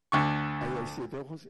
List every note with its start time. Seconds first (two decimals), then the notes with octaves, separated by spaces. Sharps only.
0.12 D2 D3 C#6